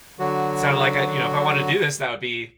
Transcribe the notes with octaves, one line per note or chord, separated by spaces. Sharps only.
D3 F#3 F#4